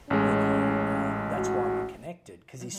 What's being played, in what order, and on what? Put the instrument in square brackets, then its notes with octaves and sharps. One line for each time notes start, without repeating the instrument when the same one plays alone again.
[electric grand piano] A1 G#3 [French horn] C#4
[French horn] F#4